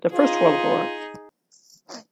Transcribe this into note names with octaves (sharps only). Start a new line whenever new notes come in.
D#4 F4 G#4